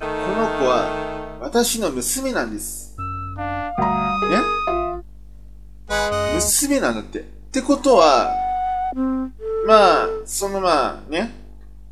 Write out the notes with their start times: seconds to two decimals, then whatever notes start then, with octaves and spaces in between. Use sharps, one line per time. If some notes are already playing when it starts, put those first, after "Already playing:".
0.01 D#3 A3
2.98 F#2 E6
3.38 D4 F5
3.78 D2 G3 A#5 D#6
4.22 G#4 A#4
4.67 A1 F4 E5
5.90 G#1 G#3 G#4 B4 F#5
6.11 F#2 D#5 F#5
6.30 D#2
7.90 F5
8.21 F#5
8.95 C4
9.40 A4